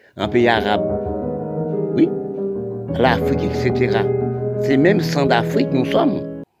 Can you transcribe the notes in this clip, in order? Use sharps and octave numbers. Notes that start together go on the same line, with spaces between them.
G#2 G#4
G3 A#3 A#4
G#2 B3 B4
C#5
G3 D#4 D#5
G#2 B3 B4
G#2
C#5
D#3 B3 B4
D#3 A#3 A#4
E3 A#3 A#4
G3 G#4
C#3 G#4
G3 B3 B4
G3
G3
A#2
A#2
E2 C#4 C#5
E2 B3 B4
B2 G#4
G3 G#4
B2 G#4
B2 G4
G3 G#4
B2 G#4
B2
G#3
G#3
B2
E3
E3
G#3
E3
G#3 C#4 C#5
E3
G#3
G#3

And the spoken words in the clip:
en pays arabe. Oui, l'Afrique, etc. C'est même sans d'Afrique nous sommes.